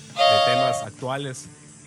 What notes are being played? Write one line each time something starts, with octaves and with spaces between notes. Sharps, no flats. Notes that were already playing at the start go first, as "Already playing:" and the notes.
C#5 D#5 F5